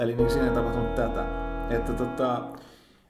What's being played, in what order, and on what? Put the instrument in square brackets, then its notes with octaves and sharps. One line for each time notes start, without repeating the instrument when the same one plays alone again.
[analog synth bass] E1 [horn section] E3 C#4 [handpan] A#4